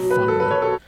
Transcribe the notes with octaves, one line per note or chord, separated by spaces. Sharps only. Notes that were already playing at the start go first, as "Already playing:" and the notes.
Already playing: B2 F#3
B4
A4
B4
C#5
B2 A4